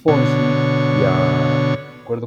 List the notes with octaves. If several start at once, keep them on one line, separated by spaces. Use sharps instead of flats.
B2 D3 C#5